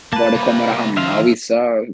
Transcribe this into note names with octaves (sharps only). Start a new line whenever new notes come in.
A#3 B4 A5
C3 G3
D#3 F3 E5 F5 C6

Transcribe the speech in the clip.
var det kommer att hamna och vissa